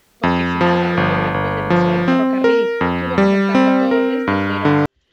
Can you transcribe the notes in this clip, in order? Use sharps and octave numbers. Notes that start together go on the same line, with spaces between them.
F2
F3
G1
G1
F3
C4
A#4
F2
G3
C4
A#4
G2
D3